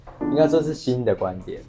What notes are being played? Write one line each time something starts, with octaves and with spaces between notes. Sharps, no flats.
E2 C#3 E3 D4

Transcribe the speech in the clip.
应该说是新的观点。